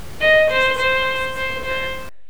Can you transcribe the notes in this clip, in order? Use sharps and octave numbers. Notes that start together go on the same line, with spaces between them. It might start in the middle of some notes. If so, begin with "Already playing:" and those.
D#5
C5
C5
C5
C5